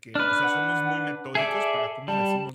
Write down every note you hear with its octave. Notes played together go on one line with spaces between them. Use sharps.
D4 B4 F6
F#5
G#4 A4 D5 E5
G3 A5